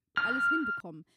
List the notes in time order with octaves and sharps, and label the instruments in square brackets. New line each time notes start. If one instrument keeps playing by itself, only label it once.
[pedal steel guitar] F6